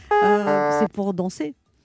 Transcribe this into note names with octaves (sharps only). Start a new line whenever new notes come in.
G#4
D3